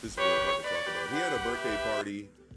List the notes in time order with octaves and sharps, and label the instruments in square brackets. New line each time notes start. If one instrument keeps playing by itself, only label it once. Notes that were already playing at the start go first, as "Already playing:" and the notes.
[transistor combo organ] G4 B4 [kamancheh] C#5
[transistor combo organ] B4 [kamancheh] D5
[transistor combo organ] C#5
G4 B4
[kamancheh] F#5
E5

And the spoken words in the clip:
this is really hard to talk about. He had a birthday party,